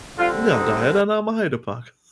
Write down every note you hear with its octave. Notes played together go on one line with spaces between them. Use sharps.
D3 G3 C4 F4
D#4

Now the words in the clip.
Ja, daher der Name Heidepark.